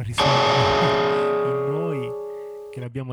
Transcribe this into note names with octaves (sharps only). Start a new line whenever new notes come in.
G#4 C#5 D5 G#5 A5